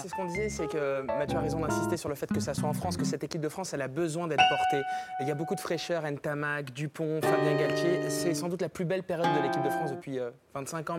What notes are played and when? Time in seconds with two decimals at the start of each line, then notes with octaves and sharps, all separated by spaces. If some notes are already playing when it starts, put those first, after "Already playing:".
0.13 A5
0.35 C#2 C7
0.59 G#4
1.09 C#5 D5 E5 A5
1.27 C#2 A#2 C#4 B4 G5
1.67 A2 G#3 E4 F4 A#5 F6
2.31 G#2 G#3
2.45 D2
2.58 B2 D3 F#3 B3
2.82 F#1 F#2 C#3 F3
2.99 D3 F#3 G3 C4
4.38 F#5 E7 F7
7.23 D3 F#4 G4 D#5
9.24 F3 D4 E4 G5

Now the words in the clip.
c'est ce qu'on disait, c'est que Mathieu a raison d'insister sur le fait que ça soit en France, que cette équipe de France, elle a besoin d'être portée. Il y a beaucoup de fraîcheur, Ntamak, Dupont, Fabien Galtier. C'est sans doute la plus belle période de l'équipe de France depuis euh, 25 ans,